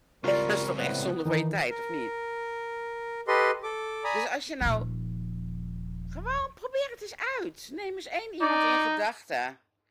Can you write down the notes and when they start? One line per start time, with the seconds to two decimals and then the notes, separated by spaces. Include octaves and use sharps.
0.24 C#2 G3 C4 F4 A#4 D5 C#6
0.78 A2 C3 G3 B3
1.25 D#3 E3 D#4
1.70 A#4
3.28 G4 A4 B4 D#5 C6
3.63 A4 D6
4.04 D5 G#5 A#5 B5 D#6
4.61 D#1 F3
8.41 D#4 D5